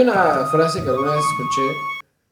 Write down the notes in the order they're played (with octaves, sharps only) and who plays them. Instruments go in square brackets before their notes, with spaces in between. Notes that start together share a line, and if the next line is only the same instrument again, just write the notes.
[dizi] F6
D#6
D#6
C#6
D#6
C#6
C#6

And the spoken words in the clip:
una frase que alguna vez escuché